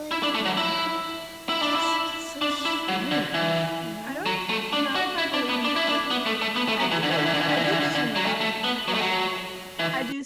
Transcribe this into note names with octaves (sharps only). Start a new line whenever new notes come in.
E4
D4
A3
F#3
E4
E4
D4
E4
D4
E4
F#3
D3
E3
F#3
A3
D4
F#4
E4
D4
B3
D4
E4
D4
B3
A3
A3
B3
A3
F#3
E3
D3
E3
D3
E3
D3
E3
D3
E3
D3
E3
D3
D3
F#3
A3
A3
B3
F#3
A3
F#3
E3